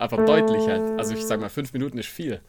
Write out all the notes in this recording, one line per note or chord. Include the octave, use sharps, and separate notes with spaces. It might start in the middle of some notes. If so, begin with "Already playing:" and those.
A3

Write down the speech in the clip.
Aber deutlich halt. Also ich sag mal, fünf Minuten ist viel.